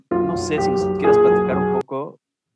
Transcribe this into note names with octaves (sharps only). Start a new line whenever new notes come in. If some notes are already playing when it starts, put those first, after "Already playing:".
B1 F4
B1
B1 G4
B1
A#2 G#4
B1
B1